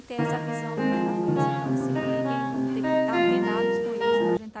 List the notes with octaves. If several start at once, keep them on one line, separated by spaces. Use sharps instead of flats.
D#3 A#3
A#3
G#3 C4
F3
F3
D#3
C#3 C#4
C3
C3
D#4
C3
C#4
C3
D#4
F3 F4
G3
A#3 A#4
A#3
A#3 A#4
G#3
F3